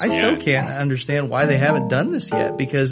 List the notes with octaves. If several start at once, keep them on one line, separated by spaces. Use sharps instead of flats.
C4 E4 G#4 C5 E5 A5
A4
E3 A#3 C4 D5
G3 A#4 D#5 A5 A#5
F4 G#4 A4 D5 G5 A5